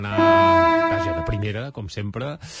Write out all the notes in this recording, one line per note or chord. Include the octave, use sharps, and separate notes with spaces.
E4